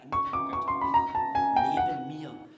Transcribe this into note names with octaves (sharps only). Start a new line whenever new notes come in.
C#6
D6
C#6
C6
B5
A#5
A5
G#5
G5
F#5